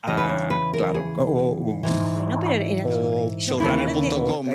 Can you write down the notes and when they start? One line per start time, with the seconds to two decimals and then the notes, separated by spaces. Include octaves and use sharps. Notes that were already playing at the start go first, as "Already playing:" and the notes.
0.07 E2 C#3 E3 D#5
0.18 B4
0.29 C#5
0.50 B4
0.73 A#4
0.95 G#4
1.83 G#2 E3
3.59 D#2 C#3 E3 E4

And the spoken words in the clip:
Ah, claro. O, o- Bueno, pero era O showrunner.com.